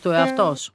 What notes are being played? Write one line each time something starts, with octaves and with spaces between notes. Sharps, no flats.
C4